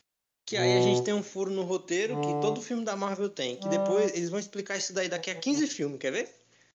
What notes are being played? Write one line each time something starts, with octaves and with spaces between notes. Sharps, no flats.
B2
D3
G3
E3
E3
D3